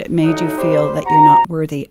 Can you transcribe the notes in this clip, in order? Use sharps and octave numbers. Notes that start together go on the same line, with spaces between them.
A2 F#3 D#4
C3 G3 C5
C3 F#4 A#5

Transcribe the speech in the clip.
It made you feel that you're not worthy.